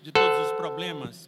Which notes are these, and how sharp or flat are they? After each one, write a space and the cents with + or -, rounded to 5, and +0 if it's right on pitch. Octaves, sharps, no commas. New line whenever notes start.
A4 +0 C5 -25 F#5 +0